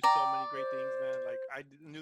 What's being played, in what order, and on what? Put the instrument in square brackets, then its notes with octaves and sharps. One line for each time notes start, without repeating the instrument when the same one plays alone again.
[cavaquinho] D5 A#5 [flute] G5
[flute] C5